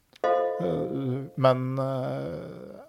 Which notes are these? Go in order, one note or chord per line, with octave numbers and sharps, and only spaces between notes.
F4 F#4 A4 C5 D#5 F5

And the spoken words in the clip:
men eh,